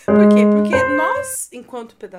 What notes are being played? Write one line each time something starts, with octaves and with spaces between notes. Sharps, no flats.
G#3
C5